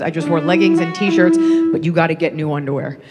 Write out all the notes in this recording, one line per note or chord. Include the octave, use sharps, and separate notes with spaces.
D4
E4
F#4
E4